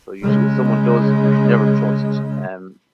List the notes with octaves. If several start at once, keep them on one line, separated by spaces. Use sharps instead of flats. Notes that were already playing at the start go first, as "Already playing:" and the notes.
C#3 G#3